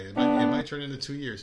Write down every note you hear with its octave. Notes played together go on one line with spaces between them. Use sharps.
B3 D4
B3